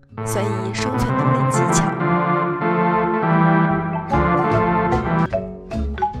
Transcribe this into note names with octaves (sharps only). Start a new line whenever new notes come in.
A2
A2
B2
C3
D3
C3
C3
F3 A3
E3 G3
D3 F3
F3 A3
A3
E3 G3
D3 F3
F3 A3
E3 G3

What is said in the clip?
所以生存能力极强。